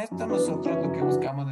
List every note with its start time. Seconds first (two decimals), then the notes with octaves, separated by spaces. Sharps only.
0.11 F#2
0.29 E3 B3 D4
0.48 F#2
0.65 E3 C#4 E4
0.83 F#2
1.01 E3 D4 F#4